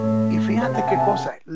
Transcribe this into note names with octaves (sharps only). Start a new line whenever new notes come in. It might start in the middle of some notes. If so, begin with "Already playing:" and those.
Already playing: A2 A4 C#5
C3 C5
F#5 A5
E5 G#5
F#5 A5